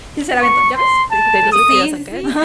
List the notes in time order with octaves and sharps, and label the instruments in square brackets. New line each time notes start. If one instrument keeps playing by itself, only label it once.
[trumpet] C#6
C6
A5
D#6